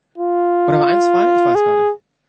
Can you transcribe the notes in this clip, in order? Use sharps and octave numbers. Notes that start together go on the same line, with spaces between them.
F4
G#4